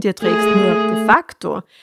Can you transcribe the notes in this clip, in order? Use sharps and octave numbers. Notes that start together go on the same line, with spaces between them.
A3 G#4
A3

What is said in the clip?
dir trägst. Nur de facto,